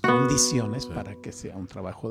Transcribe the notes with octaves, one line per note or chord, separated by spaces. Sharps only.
B3 F#4